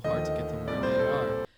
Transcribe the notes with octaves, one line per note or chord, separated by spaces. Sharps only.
D#2 D3 F3 A3 D#5
C2 A#2 G3 D5
C5
A4